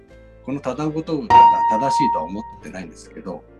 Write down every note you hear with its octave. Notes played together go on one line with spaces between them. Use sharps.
A#5